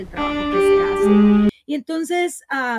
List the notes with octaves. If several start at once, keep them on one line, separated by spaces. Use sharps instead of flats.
D4
G4
G#3